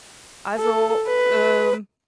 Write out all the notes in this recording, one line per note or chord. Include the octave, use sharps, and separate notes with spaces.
A4
B4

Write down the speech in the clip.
Also ähm,